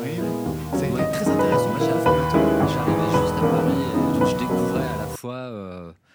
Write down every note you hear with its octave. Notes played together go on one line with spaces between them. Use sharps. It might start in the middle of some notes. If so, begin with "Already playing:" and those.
Already playing: A#2 A#4
G#3 B3 E4
D#2
C#3 F#3 C#4
G#1 D#5
D#5
F#2 D#3 G#3 D#4
B4
A#2 B4
A#3 E4
D#2 B4
D#3 G#3 C#4 E4
G#1
G#2 E3
E1 B4
E2 D#3 A#3 C#4
F#2
C#3 E3 B3 D#4
B1 B4
B2 F#3 A#3 C#4
D#2